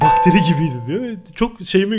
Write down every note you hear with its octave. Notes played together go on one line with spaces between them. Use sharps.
B4 C5 A5